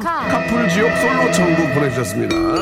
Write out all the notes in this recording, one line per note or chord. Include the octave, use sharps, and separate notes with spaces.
F2 E3 D#5 E5